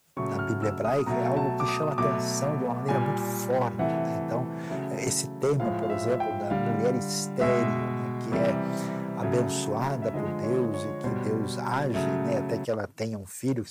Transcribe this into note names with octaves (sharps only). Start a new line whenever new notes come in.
C#3 F#3 A3 C#6
F6
E6
D#6
B2 F#3 A3 A#5
A5
D6
D#6
B2 F#3 A3 D6
A#2 G3 G#5
C3 E3 A3 F#5
C#3 F#3 A3
A2 F3 G#3 F5
F5
E5
G5
D3 G3 F5
B2 G#3 E5
C3 E3 G3
C#3 F#3 A3
E5
D3 F3 G#3 D#5
C#5
C#5
B2 G3 C5
C#3 F#3 A3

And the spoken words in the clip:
na Bíblia hebraica, é algo que chama atenção de uma maneira muito forte. Né? Então, esse tema, por exemplo, da mulher estéril, né, que é abençoada por Deus e que Deus age, né, até que ela tenha um filho, que